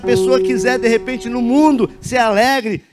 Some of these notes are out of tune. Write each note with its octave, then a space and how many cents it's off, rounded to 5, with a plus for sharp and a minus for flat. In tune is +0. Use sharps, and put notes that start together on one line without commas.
F#3 +30